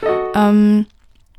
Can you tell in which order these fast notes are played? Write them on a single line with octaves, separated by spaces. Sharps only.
A4 D#5 F#4